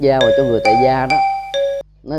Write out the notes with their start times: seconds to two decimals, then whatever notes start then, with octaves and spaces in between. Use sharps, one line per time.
0.21 C#5
0.65 G5
1.10 G5
1.54 C#5